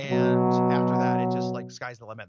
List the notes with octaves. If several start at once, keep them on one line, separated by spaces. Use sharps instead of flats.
B2 F#3